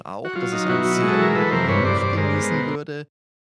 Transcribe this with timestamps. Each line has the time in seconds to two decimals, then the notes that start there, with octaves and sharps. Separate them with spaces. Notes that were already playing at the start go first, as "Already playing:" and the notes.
0.25 F#4
0.36 F#3 F4
0.52 D#4
0.69 B2 E4 F#4
0.85 F#3
1.02 G#3
1.08 A4
1.19 E3 A#4
1.35 E3 A4 B4
1.51 C3 A#4 C5
1.68 G2 B4 C#5
1.84 G2 C5 D5
2.01 G2 C5 D5
2.17 G#3 A#4 C5
2.34 B3
2.51 B2